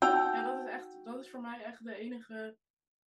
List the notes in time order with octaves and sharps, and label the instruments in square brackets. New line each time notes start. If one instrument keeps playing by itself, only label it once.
[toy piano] D#4 E6 [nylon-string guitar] F#4 [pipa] G5